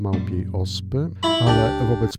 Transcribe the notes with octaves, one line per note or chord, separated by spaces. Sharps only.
F#2 A#2 G3
E4 B5
C#2 D4 G4